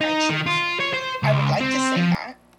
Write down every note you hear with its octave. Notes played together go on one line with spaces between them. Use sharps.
D#4
D#3
F4
C#5
C5
C#2
C4
F3